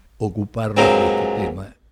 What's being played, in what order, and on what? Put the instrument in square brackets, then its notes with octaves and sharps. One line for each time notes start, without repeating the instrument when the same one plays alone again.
[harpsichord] G2 A#2 F#3 G#3 C4